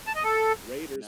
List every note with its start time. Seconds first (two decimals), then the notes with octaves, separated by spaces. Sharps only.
0.07 A5
0.15 D#5
0.24 A4